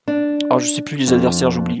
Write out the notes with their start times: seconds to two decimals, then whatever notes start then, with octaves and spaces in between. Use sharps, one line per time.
0.08 D4
1.07 F2